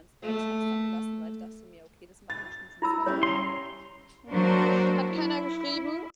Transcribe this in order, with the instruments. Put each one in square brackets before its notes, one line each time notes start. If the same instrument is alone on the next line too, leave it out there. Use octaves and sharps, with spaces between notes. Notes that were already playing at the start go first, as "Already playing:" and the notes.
[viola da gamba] A3
[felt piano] A6
[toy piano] E4 B5 E6
[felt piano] G3 C#4 E4 [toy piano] C#5
[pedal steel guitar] A#5 C6
[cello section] F#3 A#3 D4 F#4 A#4 C5
E4